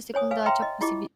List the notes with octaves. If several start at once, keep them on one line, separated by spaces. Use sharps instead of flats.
C5 C#5 G#5 D#6
B4 F5 G#5
B4 E5 G5 A#5 C6
D#5
E4 F4 G4 D#5 D6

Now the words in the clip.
secundă acea